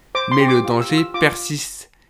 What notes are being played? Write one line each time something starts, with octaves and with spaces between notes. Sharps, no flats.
C5 D6
C6
G4
D6
F4
E6
F4
E6
F4 D6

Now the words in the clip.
Mais le danger persiste.